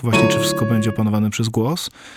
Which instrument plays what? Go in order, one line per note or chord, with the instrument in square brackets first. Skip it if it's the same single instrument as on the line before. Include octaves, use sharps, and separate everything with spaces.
[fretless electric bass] D3 F#3 A3 [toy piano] E4 F4 [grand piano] C#5 D#7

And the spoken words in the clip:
Właśnie czy wszystko będzie opanowane przez głos?